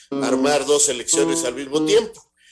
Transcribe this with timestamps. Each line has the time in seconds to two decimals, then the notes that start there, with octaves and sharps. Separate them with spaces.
0.12 C#3
0.23 C3
1.13 E3
1.74 D#3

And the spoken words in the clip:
armar dos selecciones al mismo tiempo.